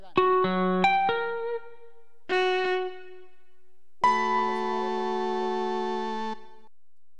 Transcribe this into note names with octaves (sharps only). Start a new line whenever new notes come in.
F#4
F#3
G5
A#4
F#4
A3 F#4 B5